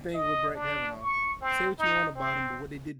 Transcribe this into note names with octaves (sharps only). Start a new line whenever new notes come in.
D#5
D4
C#6
C4
D#4
C4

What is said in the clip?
thing with Brett Kavanaugh. Say what you want about him, but what they did